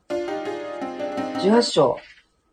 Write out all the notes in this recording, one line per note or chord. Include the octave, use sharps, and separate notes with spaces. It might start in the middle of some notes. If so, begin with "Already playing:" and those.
D4 F4
D#4 G4
F4 G#4
C4
D4
D4
C4 D#4
C4 D#4
D4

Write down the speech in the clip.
18章。